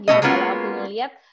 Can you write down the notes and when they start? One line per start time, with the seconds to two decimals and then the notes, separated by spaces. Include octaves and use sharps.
0.08 B2 A3 C#4 D#5
0.22 G#3 A#3 B3 C#4 F4 F#4